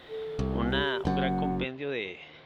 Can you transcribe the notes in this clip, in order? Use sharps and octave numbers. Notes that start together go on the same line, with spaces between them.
A4
C2
G4
F#1 F#2 F#5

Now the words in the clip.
una, un gran compendio de,